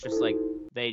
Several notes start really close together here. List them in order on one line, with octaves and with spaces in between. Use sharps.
C5 E4 A4 D#4 F#4